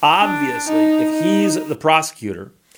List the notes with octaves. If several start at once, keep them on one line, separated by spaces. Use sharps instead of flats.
D4
D#4
D#4